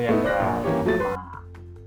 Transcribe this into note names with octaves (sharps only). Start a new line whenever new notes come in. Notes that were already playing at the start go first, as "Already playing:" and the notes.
A3 B3 D#4 E4
C5 D5 F#6 A#6
A#1 A#2
E3 A#3 C#4 G4 C#5
F3 F#3 A3 A6
B4 C6